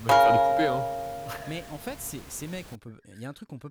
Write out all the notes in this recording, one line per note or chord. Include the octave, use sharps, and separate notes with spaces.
C#3 A#4